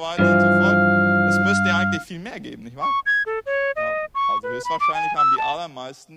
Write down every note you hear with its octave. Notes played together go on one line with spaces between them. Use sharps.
G2 E3 F3 F5
C#6
G#6
A4
C#5
D#5
C#6
B4
B5
D6
G#5
E6
A5